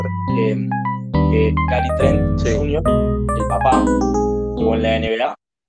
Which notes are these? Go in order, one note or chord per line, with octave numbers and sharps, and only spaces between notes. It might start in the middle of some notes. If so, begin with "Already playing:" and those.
Already playing: G2 F3 B5
B2 G3 C4
G#5
B5
D#2 D#3 G3 B3 D4 B5
C6
G#5
G5
D#5
G1 F2 D#3 G#3 B3 D5
C2 B2 G#3 D#5
D5
C5
D5
G#5
B1 B2 G#3 C4 D#4 C5
B4
G4
G#4
D#2 D#3 G#3 B3